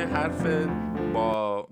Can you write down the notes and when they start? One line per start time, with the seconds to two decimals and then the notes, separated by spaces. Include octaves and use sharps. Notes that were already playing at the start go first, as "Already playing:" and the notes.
Already playing: F1 F2 D3 F3 B3 C4
0.11 F1 D4
0.39 F2 D3 F3
0.68 D2
0.95 D3 F3